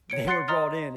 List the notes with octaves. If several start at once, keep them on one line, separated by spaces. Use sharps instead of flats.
C#5 C#7 D7
F#5 C6 F#6 A6 C7 C#7
D#5 A#5 C6 D#6 F6 A6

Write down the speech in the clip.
they were brought in